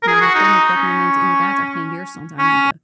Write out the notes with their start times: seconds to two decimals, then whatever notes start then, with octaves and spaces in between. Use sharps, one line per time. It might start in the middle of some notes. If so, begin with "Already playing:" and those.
0.03 A#4
0.07 G#4
0.21 F#4
0.34 D#4
0.75 C#4
2.39 C#4